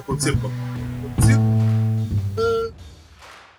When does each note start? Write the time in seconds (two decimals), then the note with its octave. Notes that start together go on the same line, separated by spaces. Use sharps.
0.10 D3
0.23 C3
0.33 B2
1.18 B2
1.22 A2
2.11 G2